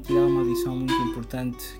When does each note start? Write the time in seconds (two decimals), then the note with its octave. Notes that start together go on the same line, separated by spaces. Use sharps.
0.08 F4
0.88 E4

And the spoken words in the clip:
tirar uma lição muito importante